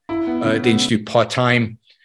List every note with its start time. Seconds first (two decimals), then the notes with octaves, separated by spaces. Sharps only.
0.09 E4
0.27 B3
0.45 C#3
0.64 B3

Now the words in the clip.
at the institute part time